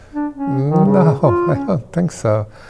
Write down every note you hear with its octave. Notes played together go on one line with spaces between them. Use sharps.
D4
C#4
D#3
C#3
F4
C#4